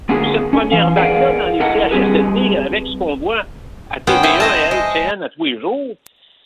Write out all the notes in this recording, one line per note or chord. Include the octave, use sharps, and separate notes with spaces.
D3 B3 C#4 F#4 G#4 A#4
C#4
E3 F5
G#4 A#4 B4 D5 F5 F#5
E4 A4 A#4 D#5 F#5
G3 C4 G4 G#4 B4
B3 C#4 C5 G5
E4 C5
C5 D#5 A5
G#3